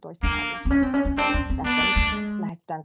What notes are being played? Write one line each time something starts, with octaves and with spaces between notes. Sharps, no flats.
A#3 D4
C4
C#4
C4
C#4
C#4
C4 D4
C#4
C4
B3 D4
A#3
A3
G#3